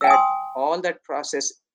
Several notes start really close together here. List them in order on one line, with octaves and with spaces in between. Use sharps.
E6 G5 G#5 D#6 C6